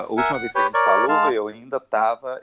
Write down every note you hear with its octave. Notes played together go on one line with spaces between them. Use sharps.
A#4 E5 F#5 G#5
F#5
G4 B4 C#5 G5
A#4 C#5 D5
G#3 F5 A5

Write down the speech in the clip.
A última vez que a gente falou, eu ainda estava.